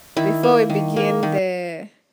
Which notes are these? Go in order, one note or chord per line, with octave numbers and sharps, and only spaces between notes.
D#3 E4
A#3
D#3
A#3
D#3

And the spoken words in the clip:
before we begin the